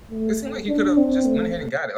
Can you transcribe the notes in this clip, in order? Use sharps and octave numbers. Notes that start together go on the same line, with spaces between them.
A3
D4
C4
A3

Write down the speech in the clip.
It seemed like you could have just went ahead and got it.